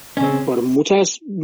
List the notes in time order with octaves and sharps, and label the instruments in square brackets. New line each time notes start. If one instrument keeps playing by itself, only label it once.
[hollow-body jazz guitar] C#4
C#3
C4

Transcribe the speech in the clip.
por muchas